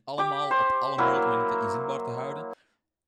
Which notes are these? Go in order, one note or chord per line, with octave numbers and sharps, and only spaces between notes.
G4 D6
C5
F#3 A#3 E4